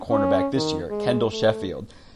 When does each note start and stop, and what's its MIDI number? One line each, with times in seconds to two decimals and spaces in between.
0.11 0.49 61
0.55 0.78 51
0.90 1.23 56
1.31 1.65 57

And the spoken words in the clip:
cornerback this year, Kendall Sheffield